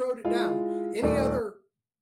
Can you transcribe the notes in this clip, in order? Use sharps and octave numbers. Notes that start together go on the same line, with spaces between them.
G#3 E4 F4
D#1 D#2 A3 D5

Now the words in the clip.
wrote it down. Any other